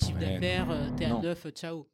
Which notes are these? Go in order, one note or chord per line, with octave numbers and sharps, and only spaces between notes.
F2 A#2 C#3 F#3
D1 C#2 D#3 B3